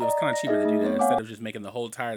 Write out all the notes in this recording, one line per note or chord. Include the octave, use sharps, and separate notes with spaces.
D5 D#5 A#5
A#6
D#4 G#4 D#5 E5
A3
B3 C4 C#5
C#5 F5 F#5 G#5 D6